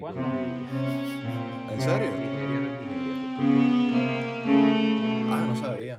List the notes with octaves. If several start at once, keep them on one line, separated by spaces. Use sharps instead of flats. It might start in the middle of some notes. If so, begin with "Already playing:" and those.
C3 B3
C3 C#4
A#2 C4
C3 C#4
C#3
C4
C#3 B3
C3 A#3
C#3 A3
B2 A3